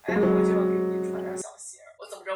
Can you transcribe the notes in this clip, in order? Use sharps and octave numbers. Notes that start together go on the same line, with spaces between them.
F#3
G#3
F#3